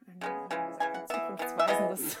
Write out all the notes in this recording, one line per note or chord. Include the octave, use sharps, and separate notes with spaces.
C#3 G#3 B3
C#3 E3 G#3
C#3 E3 G#5
F#5
E3 B3 E5
E3 B3
E5
E3 G#3 B3 D#5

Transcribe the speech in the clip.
ein äh, wie sagt man, zukunftsweisendes